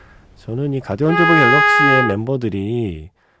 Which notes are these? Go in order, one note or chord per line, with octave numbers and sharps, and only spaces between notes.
G#4